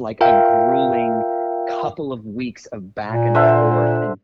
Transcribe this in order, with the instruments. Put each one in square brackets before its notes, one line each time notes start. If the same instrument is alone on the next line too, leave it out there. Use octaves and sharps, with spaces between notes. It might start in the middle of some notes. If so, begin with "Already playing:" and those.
[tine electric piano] F4 A#4 E5 F5 G5
[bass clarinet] A#2
[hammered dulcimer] D3 C5 E5